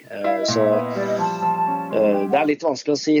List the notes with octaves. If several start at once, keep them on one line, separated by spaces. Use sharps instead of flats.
E4 F5
D#5
A#2
E5
B3 E5
D#5
G3 D5
D#5
F3 A5
F3
C#4
G#3
G4 G5
F#5